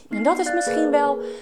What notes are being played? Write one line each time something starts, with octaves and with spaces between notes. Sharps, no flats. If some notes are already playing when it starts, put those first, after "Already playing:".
B3 D#4 C7
D5 F5 F#6 A6
A#3 G#4 A#4 B4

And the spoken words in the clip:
En dat is misschien wel